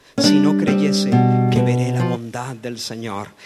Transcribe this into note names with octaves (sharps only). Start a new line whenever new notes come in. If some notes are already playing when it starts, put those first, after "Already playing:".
C#4
G3 D4
G3 C4
B2
B2
F3